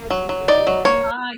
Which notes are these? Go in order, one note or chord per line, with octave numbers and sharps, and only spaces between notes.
F#3
F#3
D#4 D5
F#3
A#3 C#5